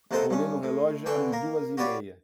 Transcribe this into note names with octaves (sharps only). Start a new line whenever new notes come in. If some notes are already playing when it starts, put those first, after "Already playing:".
D#2 C3 D#4 A4 C5 F#5
G2 C#4
A2
D3 E3 G5 C6 C#6
A#3 A#4
F#4 G4 B4 C#5 D5 F5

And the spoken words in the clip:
olhei no relógio, eram duas e meia.